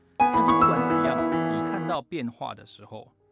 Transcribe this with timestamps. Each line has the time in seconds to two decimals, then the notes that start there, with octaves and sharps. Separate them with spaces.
0.20 B3 G#5
0.34 E3 B5
0.48 E3 C#6
0.61 E3 E6
0.76 B3
0.90 E3
1.05 E4
1.18 E4
1.32 E3